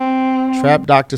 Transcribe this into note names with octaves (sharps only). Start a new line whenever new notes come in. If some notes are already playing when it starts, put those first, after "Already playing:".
Already playing: C4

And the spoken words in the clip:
trap Dr.